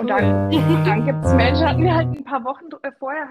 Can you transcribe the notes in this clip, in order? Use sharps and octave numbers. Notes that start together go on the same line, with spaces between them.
G2
D#3
F2
B2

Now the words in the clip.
Und dann, und dann gibt es Menschen, hatten wir halt ein paar Wochen äh, vorher,